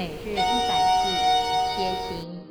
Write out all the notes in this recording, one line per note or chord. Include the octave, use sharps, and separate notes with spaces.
A#4 F#5